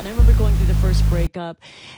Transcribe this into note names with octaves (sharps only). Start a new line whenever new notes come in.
G#1